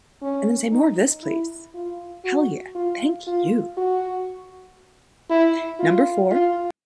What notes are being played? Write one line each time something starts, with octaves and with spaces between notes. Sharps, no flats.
C#4
D#4
E4
F4
F#4
F4
F4
F#4
E4
F4
F4